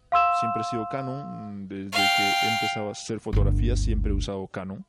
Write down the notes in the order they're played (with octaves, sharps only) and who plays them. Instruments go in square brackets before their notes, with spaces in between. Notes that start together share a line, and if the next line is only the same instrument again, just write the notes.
[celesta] F5 C6 E6 E7
[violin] F5 G5
[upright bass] G1 D2